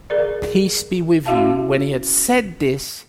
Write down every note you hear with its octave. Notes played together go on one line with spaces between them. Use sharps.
G#4 A#4 D5
C#4 E4 F#4 E5 F5 A5